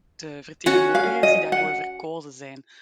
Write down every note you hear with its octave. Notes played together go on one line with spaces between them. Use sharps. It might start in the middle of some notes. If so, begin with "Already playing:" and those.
C#4 F#4 F#5
F5
D#5
F#5